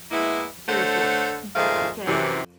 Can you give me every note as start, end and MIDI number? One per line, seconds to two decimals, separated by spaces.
0.11 0.46 56
0.11 0.46 58
0.11 0.46 59
0.11 0.46 64
0.69 1.38 50
0.69 1.38 57
0.69 1.38 69
0.69 1.38 72
0.69 1.38 73
0.69 1.38 78
1.56 1.89 46
1.56 1.89 51
1.56 1.89 56
1.56 1.89 57
1.56 1.89 72
1.56 1.89 77
2.07 2.41 42
2.07 2.41 48
2.07 2.41 52